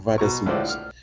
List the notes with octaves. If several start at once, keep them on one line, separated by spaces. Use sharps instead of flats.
B2 A#5 C#6
C#2 A2 D3 C5 D5
F6